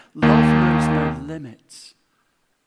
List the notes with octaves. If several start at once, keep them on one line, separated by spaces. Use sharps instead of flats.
D#2 D#3 A#3